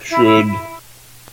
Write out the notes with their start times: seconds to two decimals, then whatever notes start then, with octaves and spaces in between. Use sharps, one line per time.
0.09 E4
0.25 E4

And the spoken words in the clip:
should